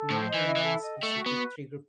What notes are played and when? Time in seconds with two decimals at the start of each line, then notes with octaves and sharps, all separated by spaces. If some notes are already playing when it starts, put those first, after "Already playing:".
Already playing: A4
0.10 A2 C5
0.27 D#5
0.34 E3
0.45 E4
0.56 E3
0.63 A4
0.80 D#5
0.97 G5
1.03 A3
1.15 F#4
1.26 B3
1.33 B4